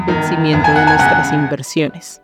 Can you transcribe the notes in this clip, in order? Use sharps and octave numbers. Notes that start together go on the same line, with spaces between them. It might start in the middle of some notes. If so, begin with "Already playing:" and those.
Already playing: E2
D#3
E2
G#5
F#5
G#5
C#3 F#5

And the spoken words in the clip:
vencimiento de nuestras inversiones.